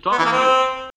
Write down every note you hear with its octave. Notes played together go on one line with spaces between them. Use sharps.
B3
E3
A#3
C4